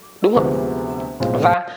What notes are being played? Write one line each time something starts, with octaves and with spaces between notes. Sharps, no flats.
D2 C3 F3 G#3 B3
B1 A2 G#3 C4 F4